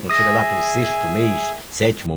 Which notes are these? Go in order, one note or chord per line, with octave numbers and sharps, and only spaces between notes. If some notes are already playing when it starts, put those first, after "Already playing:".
G#4 E5 G#5 D#6 A#6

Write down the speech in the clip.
quando chega lá pelo sexto mês, sétimo